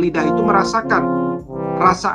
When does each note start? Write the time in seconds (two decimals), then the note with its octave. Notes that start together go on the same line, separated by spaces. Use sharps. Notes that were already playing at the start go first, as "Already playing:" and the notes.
0.14 G2 F3 A#3 F4
0.81 C#3 F3 C4 F4
1.49 C3 E3 G3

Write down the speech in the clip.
lidah itu merasakan rasa